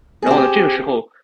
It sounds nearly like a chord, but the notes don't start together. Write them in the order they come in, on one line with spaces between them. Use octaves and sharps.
G#4 C4 G4